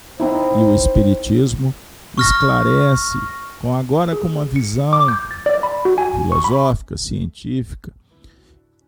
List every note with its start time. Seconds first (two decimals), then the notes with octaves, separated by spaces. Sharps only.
0.20 C4 D#4 E4 C5
2.18 C#6 F6 A#6
4.13 G#4
4.56 C#7
4.93 D6
5.08 G6
5.31 A6
5.46 D5
5.63 B5
5.85 F#4
5.98 G#5
6.32 C#6
6.44 B5